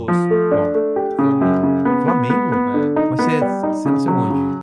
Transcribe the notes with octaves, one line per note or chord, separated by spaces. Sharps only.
F3
A3
D4
A3
G4
C#3
F#2
C#3
B3
B3
B3
B3
D3
D#4
B3
G3
D#4
C#3
F#3
C#3